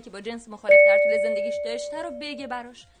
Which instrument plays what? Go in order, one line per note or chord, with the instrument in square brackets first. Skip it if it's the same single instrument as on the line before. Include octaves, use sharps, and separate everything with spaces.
[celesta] D5 C#7